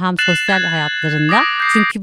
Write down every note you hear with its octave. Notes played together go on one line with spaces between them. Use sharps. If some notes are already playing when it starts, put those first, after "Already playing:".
F#6 A6 C7 E7 F#7
F#6 G#6
D6 D#6 A#6 D7
G6 C7